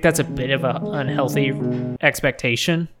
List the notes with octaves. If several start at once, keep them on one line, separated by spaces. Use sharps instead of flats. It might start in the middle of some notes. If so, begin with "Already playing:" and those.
E3
C#3
E3
G#3
D3
G#3
B2